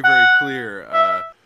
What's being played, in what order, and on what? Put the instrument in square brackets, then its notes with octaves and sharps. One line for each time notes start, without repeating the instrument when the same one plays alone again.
[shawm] F#5
E5